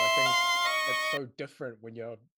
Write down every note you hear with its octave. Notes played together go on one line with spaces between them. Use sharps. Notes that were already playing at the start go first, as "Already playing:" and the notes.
Already playing: E5 C6
F5
D#5 C#6